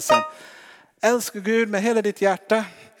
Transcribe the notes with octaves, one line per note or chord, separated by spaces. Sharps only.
D#5 A#5 D#6